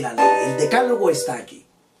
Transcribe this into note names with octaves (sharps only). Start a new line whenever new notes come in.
D#4 F4 G4 B4 D5 A5